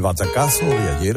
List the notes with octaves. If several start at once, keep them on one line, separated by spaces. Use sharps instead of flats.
G#3 A#4
G#3
G#4
C#3
F#4
C#3